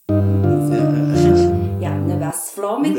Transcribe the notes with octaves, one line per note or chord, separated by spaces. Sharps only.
G2 D#4
D3 F4
F4
D3 D#4
F2 F4
G2
D3